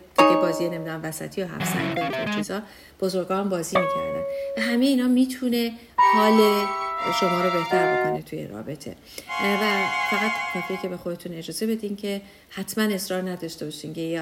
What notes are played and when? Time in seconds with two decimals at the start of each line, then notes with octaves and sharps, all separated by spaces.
0.18 D#4 G#4 C#5
1.61 E3 F#3
1.79 C#3 E4
1.97 C#4 F5
2.10 G4 E5
2.27 G#3
3.75 C#5
5.98 G4 A#5 B5 C#6 C#7
6.36 E5
6.99 F5 A#5 D6
7.40 E5
7.71 F4 F#4 D#5 F#5
9.29 F5 F#5 G#5 C6 C#6